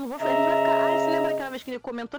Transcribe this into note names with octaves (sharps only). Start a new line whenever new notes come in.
C#3 D#5 E5 A#5